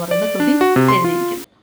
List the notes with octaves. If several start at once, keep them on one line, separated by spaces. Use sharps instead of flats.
D5
D4
F#4
C3
C6
F4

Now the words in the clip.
പറയുന്ന കൃതി എഴുതിയിരിക്കുന്നത്.